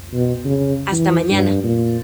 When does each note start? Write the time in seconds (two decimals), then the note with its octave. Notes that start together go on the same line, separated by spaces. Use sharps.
0.13 B2
0.45 C#3
0.92 E3
1.31 G2
1.63 A#2